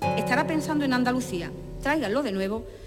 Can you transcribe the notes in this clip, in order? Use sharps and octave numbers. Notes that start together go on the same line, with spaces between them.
F2 D3 F#3 G#5